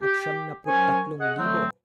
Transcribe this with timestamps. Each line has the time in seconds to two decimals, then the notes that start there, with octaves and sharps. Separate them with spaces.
0.02 G4
0.67 F#3 C#4 A#4 C5 C#5 G#5
1.20 G#4 D#5 F#5
1.38 D3 F#3 G3 A3 C4